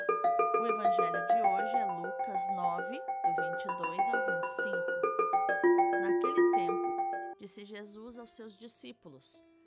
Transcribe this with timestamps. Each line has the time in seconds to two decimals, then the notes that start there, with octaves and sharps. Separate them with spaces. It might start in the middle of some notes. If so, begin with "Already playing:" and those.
Already playing: D5
0.09 A4
0.24 F5
0.39 A4
0.54 A4
0.69 A4
0.85 F5
0.99 A4
1.14 D5
1.30 F5
1.44 G5
1.59 C5
1.74 G5
1.89 B5
2.04 C5
2.19 G5
2.34 G5
2.49 G5
2.64 G5
2.78 C5
2.94 C5
3.08 G5
3.24 G5
3.38 C5
3.53 C5
3.69 B5
3.83 B5
3.99 G5
4.13 C5
4.28 C5
4.43 B5
4.59 C5
4.73 C5
4.88 C5
5.03 A4
5.19 A4
5.33 G5
5.49 D5
5.64 F4
5.78 G5
5.93 D5
6.09 F4
6.24 A4
6.38 F4
6.53 G5
6.69 A4
6.84 G5
6.98 G5
7.13 D5